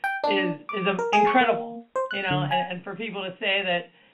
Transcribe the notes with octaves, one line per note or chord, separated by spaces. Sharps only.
G5
D4
D6
A#4
G#4
C#6
A#3
C5
F#6
D3
G#5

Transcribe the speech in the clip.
is is incredible. You know, and, and for people to say that